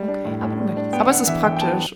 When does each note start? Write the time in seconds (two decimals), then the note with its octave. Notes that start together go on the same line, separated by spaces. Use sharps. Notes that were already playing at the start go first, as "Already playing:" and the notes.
Already playing: G3
0.08 D4
0.25 A2
0.42 A2
0.60 G3
0.77 D4
0.93 B3 G5
1.10 D4 F#5
1.27 E3 E5
1.44 E3 G5
1.57 G5
1.61 B3 A5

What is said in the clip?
Okay, aber du möchtest. Aber es ist praktisch.